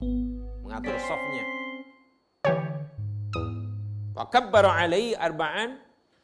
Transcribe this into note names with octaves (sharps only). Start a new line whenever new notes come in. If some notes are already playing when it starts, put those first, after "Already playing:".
G#1 B3
C4 C#4 D5 B6
C6
D3 E3 G4 C#5
G#2
E2 D#6
G2